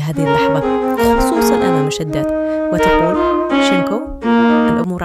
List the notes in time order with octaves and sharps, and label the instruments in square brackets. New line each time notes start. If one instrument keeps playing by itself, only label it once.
[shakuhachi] C#4
[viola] A#4
[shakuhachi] C#4
[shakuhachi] C4 [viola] G#4
[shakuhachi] C4
[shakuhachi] A#3 [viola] A#4
[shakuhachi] C4
[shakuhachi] A#3 [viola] G#4
[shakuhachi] C4
D#4
[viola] A#4
F4
C#4
[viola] A#3 [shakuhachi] F4
[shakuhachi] F4
D#4